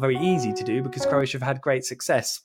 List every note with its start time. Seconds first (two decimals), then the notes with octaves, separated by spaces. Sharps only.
0.15 F#4
1.00 C#4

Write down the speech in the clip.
very easy to do because Croatia have had great success.